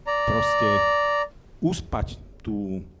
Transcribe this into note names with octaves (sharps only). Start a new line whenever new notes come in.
D5 A#5